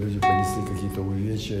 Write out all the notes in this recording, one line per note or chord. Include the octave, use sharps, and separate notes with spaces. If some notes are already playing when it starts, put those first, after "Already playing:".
F#4